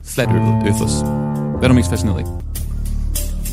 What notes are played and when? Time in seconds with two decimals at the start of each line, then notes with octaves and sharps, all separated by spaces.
0.23 A2
0.80 D2
1.58 F2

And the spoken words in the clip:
Flat earthers. Hvad er du mest fascineret af?